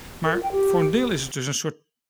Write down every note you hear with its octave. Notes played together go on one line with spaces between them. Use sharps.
A#4
F4
G5
G4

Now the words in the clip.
Maar voor een deel is het dus een soort